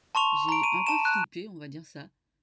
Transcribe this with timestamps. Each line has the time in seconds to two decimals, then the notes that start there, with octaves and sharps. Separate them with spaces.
0.15 A5 C6 C#6 F7
0.49 A#5 D7
0.63 D#7
0.87 A5 E7
1.05 F#6